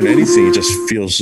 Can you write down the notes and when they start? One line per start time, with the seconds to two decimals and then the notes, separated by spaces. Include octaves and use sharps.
0.01 F#4
0.07 D#4
0.14 F4
0.20 A3
0.27 F4